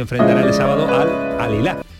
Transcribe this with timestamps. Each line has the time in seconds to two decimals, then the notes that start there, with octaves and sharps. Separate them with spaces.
0.19 C#3 F3 G#3 C#4 E4 D#5
0.43 D5
0.65 C#5
0.89 B4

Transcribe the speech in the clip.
enfrentará el sábado al Al-Hilal.